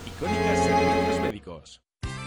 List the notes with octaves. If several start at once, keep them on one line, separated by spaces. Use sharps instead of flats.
F2 F3 A3 C#4 G#4